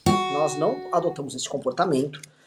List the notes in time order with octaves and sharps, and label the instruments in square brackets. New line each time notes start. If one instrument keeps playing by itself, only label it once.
[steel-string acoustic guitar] F#4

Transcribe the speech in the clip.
nós não adotamos esse comportamento.